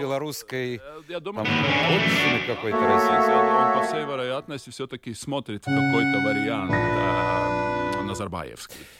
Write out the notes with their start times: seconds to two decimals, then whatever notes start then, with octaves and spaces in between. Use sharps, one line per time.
1.45 D#2 B3
1.63 D3 C#4
1.83 E3
1.99 F#2 A3
2.15 D4 F#4
2.71 A3 A#3 F#4 A4 C#5 E5
5.67 C#3 F#5
6.69 A#1 D4 B4 A#6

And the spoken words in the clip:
белорусской я думаю, там, что он, вотчины какой-то момент, российской. Он, по всей вероятности, все-таки смотрит в какой-то вариант э, Назарбаевский.